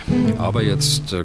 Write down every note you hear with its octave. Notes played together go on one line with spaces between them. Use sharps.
D#1 D#3 G#3 B3
G#2 C3 A3 A#3
A2
B2 D3